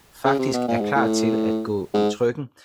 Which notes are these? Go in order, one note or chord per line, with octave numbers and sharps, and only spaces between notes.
C#3
C3
B2
A#2
G#2
A2
G#2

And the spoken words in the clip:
faktisk er klar til at gå i trykken.